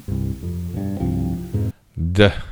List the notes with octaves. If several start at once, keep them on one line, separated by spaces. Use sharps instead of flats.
C2 G2
F2
G2 B2
C2 G2 F3 C4
F2 G#2 B2